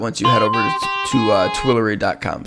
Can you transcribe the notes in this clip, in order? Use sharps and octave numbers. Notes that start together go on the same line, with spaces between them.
F4 C6
G4
G4
G#4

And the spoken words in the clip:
once you head over to, to uh, Twillory.com.